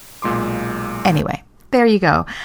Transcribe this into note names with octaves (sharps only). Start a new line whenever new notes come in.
B1 A#2 G#3 C6 D6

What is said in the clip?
anyway, there you go.